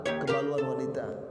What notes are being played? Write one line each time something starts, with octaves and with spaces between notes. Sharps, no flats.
D#2 G4 C#5
G4 A#4 F5
A4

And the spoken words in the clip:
kemaluan wanita